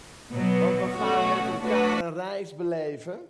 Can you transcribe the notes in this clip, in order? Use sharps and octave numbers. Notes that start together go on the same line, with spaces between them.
B2 F#3 B3
B2 A3 C#4 F#4
A3 D4 F#4 B4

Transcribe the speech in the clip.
Want we gaan met elkaar een reis beleven.